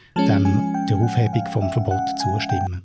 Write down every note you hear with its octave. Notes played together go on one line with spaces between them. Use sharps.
F3 G#3 C#4 A5
G#5
G5
F#5
F5
E5
F#5
G#5
G5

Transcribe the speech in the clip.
dem der Aufhebung vom Verbot zustimmen.